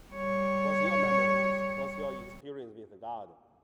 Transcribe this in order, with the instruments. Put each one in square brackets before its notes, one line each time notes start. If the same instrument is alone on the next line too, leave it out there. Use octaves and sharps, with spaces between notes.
[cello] G3 C#5